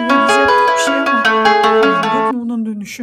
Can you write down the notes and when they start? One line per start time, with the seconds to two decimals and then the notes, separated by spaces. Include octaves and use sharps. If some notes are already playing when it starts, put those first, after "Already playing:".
Already playing: E4
0.09 C#4
0.29 G#4
0.48 B4
0.68 E4
0.87 C#4
1.06 C#4
1.25 A3
1.45 G#4
1.63 A3
1.83 C#4
2.03 A3